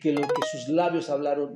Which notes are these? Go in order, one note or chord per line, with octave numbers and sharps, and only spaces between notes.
F5
G#5
B4
B5
D#5